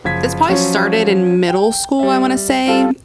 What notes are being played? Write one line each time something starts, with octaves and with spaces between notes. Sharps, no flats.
F#1 F3 G#6 B6
F3 F#3 C#4 C#5
G5
G3 E5
G3 F4 A4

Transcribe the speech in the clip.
this probably started in middle school, I want to say,